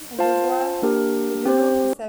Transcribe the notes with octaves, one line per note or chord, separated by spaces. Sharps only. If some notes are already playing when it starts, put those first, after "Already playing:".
F4 C5 F5 A5
A#3 D4 G4 A#4
C4 G4 C5